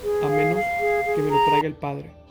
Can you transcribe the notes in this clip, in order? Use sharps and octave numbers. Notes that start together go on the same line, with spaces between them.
G#4
F5
F5
G#4
G#4
A#5